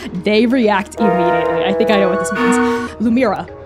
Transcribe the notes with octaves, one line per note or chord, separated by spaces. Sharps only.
E3 D#4 F4 A#4
C#6 F#6
B3 A#4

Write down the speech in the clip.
They react immediately. I think I know what this means. Lumièra,